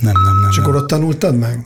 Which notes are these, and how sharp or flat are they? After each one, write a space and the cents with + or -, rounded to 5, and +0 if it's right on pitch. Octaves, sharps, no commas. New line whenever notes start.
E6 -30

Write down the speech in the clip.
nem, nem, nem. és nem. akkor ott tanultad meg?